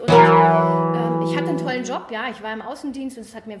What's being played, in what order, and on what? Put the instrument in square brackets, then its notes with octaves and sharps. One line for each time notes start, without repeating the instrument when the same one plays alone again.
[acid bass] E3 [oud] F#3 F#4 A#4